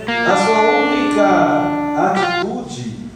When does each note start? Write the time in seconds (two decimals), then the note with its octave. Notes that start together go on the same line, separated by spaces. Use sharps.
0.08 A#3
0.30 D4
2.17 G4
2.23 F4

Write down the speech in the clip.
A sua única atitude,